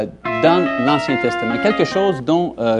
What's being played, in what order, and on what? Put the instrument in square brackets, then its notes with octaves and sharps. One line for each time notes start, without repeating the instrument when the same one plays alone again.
[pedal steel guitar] F4 [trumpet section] E5
[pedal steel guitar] C#4
D#5
A#4
[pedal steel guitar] F4 [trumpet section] F5
[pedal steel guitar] F4
C#4
D#5
C4